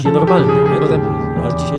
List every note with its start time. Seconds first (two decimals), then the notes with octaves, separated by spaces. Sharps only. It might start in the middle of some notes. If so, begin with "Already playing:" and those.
0.05 F3 A4
0.22 F3
0.27 G4
0.39 C#3
0.49 G#4
0.55 C#3
0.66 G#4
0.71 G#3 G4
0.87 D#2
1.04 D#2
1.21 D#2
1.36 E2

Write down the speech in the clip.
nienormalny, nie? To, Potem- a dzisiaj